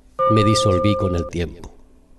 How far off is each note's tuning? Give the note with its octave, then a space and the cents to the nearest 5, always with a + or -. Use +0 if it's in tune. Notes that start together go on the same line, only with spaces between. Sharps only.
C5 +10 D6 +35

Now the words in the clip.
me disolví con el tiempo